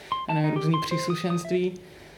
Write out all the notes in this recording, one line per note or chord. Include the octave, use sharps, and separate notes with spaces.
C6
A5
D#4
G4
C6
C5
D#6
D#6
E5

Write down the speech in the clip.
a různý příslušenství.